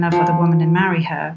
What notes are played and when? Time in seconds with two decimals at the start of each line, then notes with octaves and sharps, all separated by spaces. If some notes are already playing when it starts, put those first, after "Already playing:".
0.12 F3